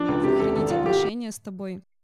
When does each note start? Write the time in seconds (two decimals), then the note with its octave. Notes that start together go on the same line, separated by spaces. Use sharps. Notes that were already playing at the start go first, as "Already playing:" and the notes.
Already playing: F3 D4
0.09 C#2
0.24 C3 G4
0.40 E2 A4
0.56 G#1 A4
0.70 G#1 F4
0.86 G4